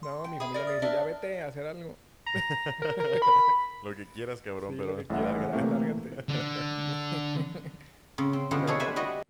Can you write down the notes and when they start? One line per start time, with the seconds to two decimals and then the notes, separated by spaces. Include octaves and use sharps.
0.03 C6
0.24 G5
0.40 G#4 E5 B5
0.54 A#4 D5
0.67 D#6 A6
0.82 D4 A#4 D5 E5
2.26 A#5
2.82 A#4
3.00 A#4
3.22 B5
5.10 A1 A2 G3 E5 F#5
5.53 C3 E3 A3 A#3
6.29 D3
8.18 C#3 C4
8.33 C4
8.51 D3 F3 G3 G#3 B3 C#4
8.67 D4 G#4 A4 C#5
8.80 B4 C5 D5 E5 G5 G#5
8.96 G3 F#4 D5 D#5